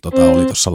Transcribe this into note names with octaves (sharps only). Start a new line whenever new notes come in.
C4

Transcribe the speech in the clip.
tota oli tuossa